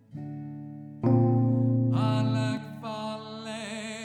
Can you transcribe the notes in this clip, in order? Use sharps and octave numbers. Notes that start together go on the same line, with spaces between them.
A#2 C4